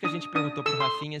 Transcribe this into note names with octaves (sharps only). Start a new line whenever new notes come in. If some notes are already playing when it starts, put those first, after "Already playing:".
D4 D#6
D4 D#6
A4 E6
C6